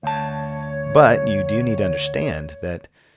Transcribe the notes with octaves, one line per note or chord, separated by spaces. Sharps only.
D2 C#5 A5